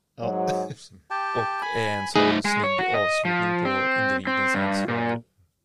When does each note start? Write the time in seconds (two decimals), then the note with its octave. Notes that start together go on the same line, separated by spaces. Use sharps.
0.23 G#2 F#3
1.10 G4 G5 A5
1.62 G#5 B5
2.16 A3 D#4 G#4 B4
2.45 G#3
2.64 C#5
2.79 F#4
2.94 D#5
3.25 F3
3.65 C4
4.27 C4
4.54 G2
4.88 A#2